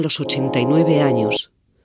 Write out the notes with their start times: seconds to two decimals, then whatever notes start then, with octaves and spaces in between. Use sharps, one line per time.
0.22 C#3 F3 C4 D#4 G#4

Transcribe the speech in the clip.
los 89 años,